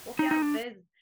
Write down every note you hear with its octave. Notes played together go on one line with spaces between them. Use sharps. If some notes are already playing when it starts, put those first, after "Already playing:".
D#4
D#4
D4